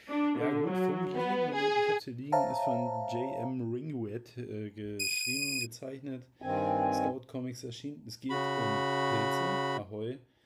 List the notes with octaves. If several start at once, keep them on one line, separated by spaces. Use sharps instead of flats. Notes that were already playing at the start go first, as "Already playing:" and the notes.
D4
D3
F#3
B3
G#4
C5 C#5 E5 F5 A5 A#5
D#7
G2 D#3 C4 G#5
C#3 F#4 B5